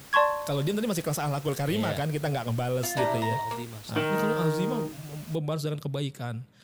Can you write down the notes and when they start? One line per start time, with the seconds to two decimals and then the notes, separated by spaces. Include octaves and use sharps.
0.13 D5 A5 C6 C#6 G#6
2.83 F4
2.97 D4 E4 G4 A#5
3.22 A#5
3.51 A#3
3.96 D#3